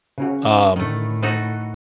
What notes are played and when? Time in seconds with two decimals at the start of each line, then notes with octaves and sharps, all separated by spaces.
0.18 C#3 C#4 F#4
0.76 A2 D3 D#3 A3
1.23 A3 D#4 F#4